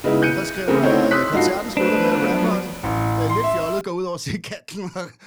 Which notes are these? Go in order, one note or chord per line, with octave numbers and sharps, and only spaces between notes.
C#3 G#3 B3 D#4 E4
F#6 G6 C#7 D#7
C#3 A3 C4 C#4 A#4
A3 C4 D#4 E4 C#5 G5
C6 D#6 E6 F#6 B6
G2 D#4 F4 F#4 A4 C7
F3 F#3 A3 B3 D4 B4 C5
A1
C6
E5